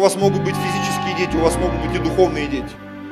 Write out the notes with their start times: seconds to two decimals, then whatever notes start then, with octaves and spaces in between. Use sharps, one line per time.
0.22 G4 D5 G#5
0.53 F#4 G5
1.30 B1 A#2 F4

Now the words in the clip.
вас могут быть физические дети, у вас могут быть и духовные дети.